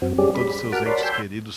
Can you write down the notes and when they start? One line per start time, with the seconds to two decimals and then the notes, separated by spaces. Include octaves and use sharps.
0.02 F#2 C4 F#4
0.18 G3 C#4 G4 G#4 D5
0.35 B5
0.72 F#4 A#4 F#5 A5 D6 F6
0.86 A#4 C#5 D5 A5 B5 C6
1.03 G5 G#5 B5 C6 E6 G6